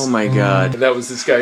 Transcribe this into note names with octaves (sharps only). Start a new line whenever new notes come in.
C3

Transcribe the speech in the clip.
Oh my god. And that was this guy.